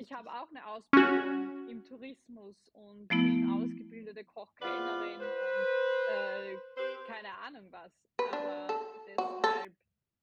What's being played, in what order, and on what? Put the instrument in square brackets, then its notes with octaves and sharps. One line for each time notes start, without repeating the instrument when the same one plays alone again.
[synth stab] C#4 F#4
[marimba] F3 A3 B3 E4
[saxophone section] E2 C4 F4 B4 D5 F#5
B4 C5
C4 G4 B4 C5
[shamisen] B4
D4
A4
F#4
A4